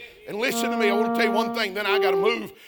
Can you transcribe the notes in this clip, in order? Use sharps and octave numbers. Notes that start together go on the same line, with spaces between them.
A#3
G4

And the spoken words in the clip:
And listen to me, I want to tell you one thing, then I got to move.